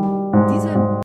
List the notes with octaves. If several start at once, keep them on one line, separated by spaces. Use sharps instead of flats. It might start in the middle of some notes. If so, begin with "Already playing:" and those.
Already playing: D#3 G3
G#2
G#2